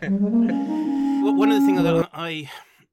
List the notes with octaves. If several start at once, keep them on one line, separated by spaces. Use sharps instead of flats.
G3
G#3
A#3
C#4
D#4
C#4
E3